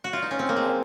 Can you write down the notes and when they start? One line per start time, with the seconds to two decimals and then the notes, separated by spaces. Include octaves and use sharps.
0.04 F#4
0.13 F4
0.22 D#4
0.31 C#4
0.39 C4
0.49 A#3
0.56 G#3